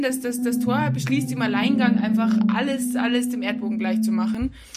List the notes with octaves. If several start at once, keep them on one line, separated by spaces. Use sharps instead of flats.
C4
B3
B3
A3
B2
C3
D3
C4
B3
B3
A3
G3
A3
B3
A3
G3
A3
B3
B3
A3
A3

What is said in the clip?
dass das, das Tor beschließt, im Alleingang einfach alles, alles dem Erdbogen gleich zu machen.